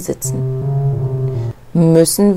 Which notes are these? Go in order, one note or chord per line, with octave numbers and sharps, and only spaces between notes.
C3
C#3
A#2
C3
A#2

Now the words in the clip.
sitzen? Müssen